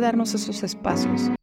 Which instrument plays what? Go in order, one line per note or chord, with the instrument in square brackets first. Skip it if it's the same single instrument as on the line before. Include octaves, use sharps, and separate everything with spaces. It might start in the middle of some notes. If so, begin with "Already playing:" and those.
Already playing: [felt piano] C#3 F#3 A3 C#4 [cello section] G#3
[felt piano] G#2 F#3 C#4 [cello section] B3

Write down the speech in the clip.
darnos esos espacios